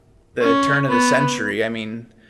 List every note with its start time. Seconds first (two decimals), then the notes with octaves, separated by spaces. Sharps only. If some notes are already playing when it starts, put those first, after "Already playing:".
0.41 C#4
0.88 B3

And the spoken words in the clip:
the turn of the century, I mean,